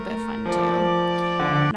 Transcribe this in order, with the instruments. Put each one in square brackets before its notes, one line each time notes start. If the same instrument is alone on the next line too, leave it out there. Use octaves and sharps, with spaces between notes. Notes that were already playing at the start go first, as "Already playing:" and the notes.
Already playing: [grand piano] A3 [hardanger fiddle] A#4
[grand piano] F3 [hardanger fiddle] D5
[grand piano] D3